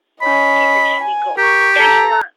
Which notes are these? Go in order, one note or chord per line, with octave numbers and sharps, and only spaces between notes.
C#4 D#5 B5
G#5
G4 A#4 C#6
A4 A#5